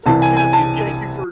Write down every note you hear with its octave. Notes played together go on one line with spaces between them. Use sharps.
C2 C3 E3 A5
G#5
G#5
A5